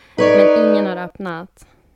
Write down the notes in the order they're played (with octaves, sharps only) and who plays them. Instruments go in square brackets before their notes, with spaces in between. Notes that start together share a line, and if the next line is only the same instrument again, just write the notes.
[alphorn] D#4 [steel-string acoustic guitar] B4 C#5 D5